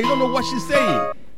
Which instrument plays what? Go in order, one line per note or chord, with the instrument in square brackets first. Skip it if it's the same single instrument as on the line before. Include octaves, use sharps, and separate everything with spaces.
[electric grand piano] E3 [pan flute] B5 [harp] C6
[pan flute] D4 [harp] C#5 D#5
[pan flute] G#4 [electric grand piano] F5 D#6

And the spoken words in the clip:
you don't know what she's saying.